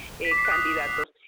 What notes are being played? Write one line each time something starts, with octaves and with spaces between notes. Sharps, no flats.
B6
D6
C7
F#6
D#6